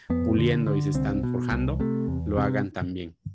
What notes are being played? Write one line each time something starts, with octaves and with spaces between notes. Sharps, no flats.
F2 B3
D3
D3
C2 C4
B2
C2
C3 A3
E2
C3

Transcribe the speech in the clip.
puliendo y se están forjando, lo hagan también,